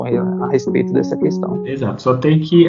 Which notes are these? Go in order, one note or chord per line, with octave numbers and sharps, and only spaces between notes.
F#3
G#4
F#3
C#4
F#3
G#4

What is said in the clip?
a respeito dessa questão. Exato, só tem que.